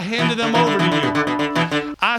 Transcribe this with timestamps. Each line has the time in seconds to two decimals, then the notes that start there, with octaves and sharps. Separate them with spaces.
0.18 B2 E3
0.42 D3
0.54 B2 E3
0.67 D3
0.79 B2 E3
0.92 D3
1.03 B2
1.15 D3
1.27 B2
1.39 D3
1.55 B2 E3
1.71 D3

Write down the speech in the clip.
handed them over to you. I